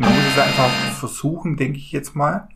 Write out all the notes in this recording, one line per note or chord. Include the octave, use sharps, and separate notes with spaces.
C2 G3 A3 D#5 F5 G5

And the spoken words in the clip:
Man muss es einfach versuchen, denke ich jetzt mal.